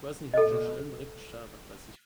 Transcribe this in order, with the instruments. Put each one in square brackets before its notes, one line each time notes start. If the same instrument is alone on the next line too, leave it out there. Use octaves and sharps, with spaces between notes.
[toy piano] A4 D#5